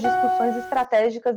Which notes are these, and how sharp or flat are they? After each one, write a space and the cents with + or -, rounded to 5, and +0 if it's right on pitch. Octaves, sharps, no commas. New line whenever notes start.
F#4 +0 F#5 +0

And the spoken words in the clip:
discussões estratégicas